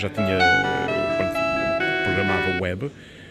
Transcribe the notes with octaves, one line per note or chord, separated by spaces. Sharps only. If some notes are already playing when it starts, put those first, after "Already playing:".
Already playing: D3
C#4 E5
C#4 F#5
G3 F#5
D3 E5
E4
C#4 E5
E4
E4 F#4
D3
G3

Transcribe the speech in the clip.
já tinha, pronto, programava web